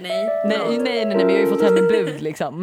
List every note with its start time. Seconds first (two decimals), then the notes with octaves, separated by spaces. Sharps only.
0.10 E5
0.28 D5
0.45 C#4 F4 A4 D5
0.62 A#4
0.80 C#5
0.97 E5
1.14 C#4 F4 A4 A#4
1.37 A4
1.60 A#4